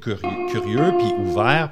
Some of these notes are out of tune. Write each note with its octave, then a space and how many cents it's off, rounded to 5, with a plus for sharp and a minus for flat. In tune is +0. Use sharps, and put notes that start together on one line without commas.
F4 +40
F4 +10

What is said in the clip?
curieux, curieux puis ouverts.